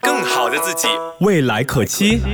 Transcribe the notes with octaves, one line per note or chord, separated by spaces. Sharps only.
B3 F#4
E3
E3
E3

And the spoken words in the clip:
更好的自己，未来可期。